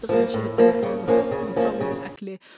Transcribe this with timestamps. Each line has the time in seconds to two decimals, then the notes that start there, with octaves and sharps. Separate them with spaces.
0.09 F3 A#3
0.34 A2
0.58 F3 A#3
0.83 C#3
1.08 F3 A#3 C#4
1.31 C#3
1.56 F3 A#3 C#4
1.81 C#3